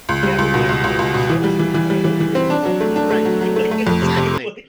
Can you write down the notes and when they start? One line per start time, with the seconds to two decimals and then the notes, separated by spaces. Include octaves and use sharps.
0.09 C#2
0.23 G3
0.39 C#2
0.54 B2
0.69 C#2
0.84 C#2
0.99 C#2
1.14 B2
1.29 E3
1.44 G3
1.59 E3
1.74 E3
1.90 G3
2.04 E3
2.20 E3
2.35 C4
2.50 D4
2.65 F#3
2.81 A3
2.96 D4
3.11 A3
3.25 F#3
3.41 F#3
3.56 A3
3.71 A3
3.87 F2
4.02 C3
4.16 C3